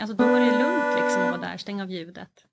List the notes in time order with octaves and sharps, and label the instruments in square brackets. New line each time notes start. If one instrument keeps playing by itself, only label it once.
[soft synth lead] B3 [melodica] D4 B4